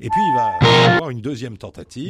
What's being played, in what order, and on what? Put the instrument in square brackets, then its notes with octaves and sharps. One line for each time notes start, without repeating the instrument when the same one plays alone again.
[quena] A5
[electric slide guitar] B2 F3 A#4 [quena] C6
[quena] F4